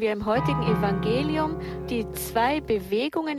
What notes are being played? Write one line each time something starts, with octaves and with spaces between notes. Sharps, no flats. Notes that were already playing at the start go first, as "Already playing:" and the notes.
C#2 D#3 B5 D#6
F3 F#4 G4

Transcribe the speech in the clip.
wir im heutigen Evangelium die zwei Bewegungen